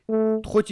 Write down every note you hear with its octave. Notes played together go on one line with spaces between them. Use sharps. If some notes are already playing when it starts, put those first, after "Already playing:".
A3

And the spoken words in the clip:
хоть